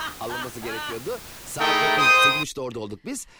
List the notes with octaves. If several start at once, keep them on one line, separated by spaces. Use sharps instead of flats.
A3 D#4 E4 G#4 A#4 G5
C5 D#6